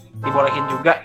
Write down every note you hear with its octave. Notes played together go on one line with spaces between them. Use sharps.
G#3 A4 C5